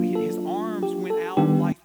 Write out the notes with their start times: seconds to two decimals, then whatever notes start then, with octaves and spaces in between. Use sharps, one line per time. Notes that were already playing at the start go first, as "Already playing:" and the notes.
Already playing: F#3 A#3 D4 F4
0.15 A4
0.83 G4
1.10 A4
1.37 D#3 G3 B3 D4 G4